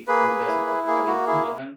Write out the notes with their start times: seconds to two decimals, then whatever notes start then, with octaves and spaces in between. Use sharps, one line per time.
0.08 A#3 G#4 B4
0.28 A#3
0.47 E4
0.67 E4
0.87 A#3 G#4
1.07 A#3 F#4
1.27 E4 G#4